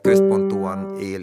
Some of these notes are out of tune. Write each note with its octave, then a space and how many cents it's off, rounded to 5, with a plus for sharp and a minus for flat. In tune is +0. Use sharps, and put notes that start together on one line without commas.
G3 -10